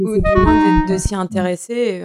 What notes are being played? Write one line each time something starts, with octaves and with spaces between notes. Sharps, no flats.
D#5
F#4
D#4